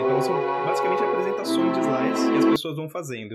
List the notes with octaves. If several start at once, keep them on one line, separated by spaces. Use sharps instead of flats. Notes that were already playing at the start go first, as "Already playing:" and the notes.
Already playing: C3 C#4 F#4 B4
C#3
C3 A3 C4 E4
B2